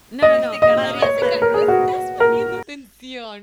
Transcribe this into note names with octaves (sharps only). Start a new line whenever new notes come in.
D#5
D#5
C#5
B4
A#4
G#4
F#4
A#4